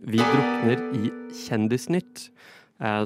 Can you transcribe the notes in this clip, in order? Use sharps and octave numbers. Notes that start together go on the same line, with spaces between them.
B3 G4 A4 A#4 D5 G#5